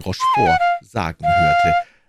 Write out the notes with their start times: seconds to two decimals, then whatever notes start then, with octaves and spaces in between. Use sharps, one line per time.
0.21 C6
0.34 G#5
0.47 F#5
0.60 F5
1.24 F5